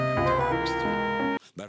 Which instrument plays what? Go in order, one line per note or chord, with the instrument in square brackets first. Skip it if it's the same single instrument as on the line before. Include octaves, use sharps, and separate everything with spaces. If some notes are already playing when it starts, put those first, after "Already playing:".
Already playing: [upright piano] C3 [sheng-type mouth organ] D#5
[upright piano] C#2
[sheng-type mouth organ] C5
B4
[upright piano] E3 [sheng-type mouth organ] A#4
[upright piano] G#3
C#4